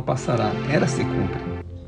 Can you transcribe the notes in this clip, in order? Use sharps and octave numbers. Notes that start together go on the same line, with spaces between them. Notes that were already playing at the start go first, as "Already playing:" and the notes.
C3 F4 G4 A4